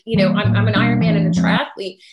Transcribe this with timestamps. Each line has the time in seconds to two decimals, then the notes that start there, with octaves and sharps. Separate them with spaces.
0.14 E3 G3 A#3
0.44 A2 F#3 A#3
0.75 B2 G3 A#3 D4
1.06 E3 A3 D4
1.36 F3 G#3 C4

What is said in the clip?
you know i'm, I'm an ironman and a triathlete